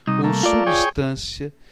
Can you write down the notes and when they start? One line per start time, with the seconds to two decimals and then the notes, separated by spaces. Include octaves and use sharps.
0.07 C2 D#4
0.24 A3 A#3
0.43 F4 D5
0.66 G#4 C#5 G5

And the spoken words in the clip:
ou substância